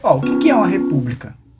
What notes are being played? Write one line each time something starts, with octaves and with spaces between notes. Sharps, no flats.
B3 C#4 F4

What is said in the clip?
Ó, o que, que é uma república?